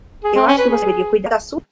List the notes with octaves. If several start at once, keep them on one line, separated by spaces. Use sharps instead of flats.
G#4
C4
C#4
B4
G#4